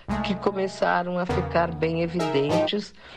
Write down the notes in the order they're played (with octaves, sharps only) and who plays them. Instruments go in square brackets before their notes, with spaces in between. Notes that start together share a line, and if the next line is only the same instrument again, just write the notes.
[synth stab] C2 G#3 A3
E2 C#3 A#3 B3
D#4 G#4 A#4 E5
G#2 D#3 F3 D#4 G4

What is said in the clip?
que começaram a ficar bem evidentes